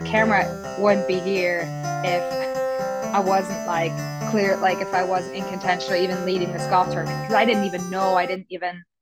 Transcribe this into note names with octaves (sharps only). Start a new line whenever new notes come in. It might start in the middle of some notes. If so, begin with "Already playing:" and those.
Already playing: E2
C3
G3
C3
C3
C3
D4
D3
F4
C4
C4
C4
G3
A3
D4
A3
D3
D4
A3
G3
G3
C3
C3
G3
C3
C4
G3
D2
C4
D2
C4
C4
G4
G4
C4